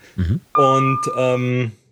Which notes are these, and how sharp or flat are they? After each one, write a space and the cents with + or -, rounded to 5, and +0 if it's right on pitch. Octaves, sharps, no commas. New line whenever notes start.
D6 +40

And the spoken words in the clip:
Mhm. und ähm,